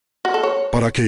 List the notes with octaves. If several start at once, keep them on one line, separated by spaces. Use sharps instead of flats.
F#4
A4
C#5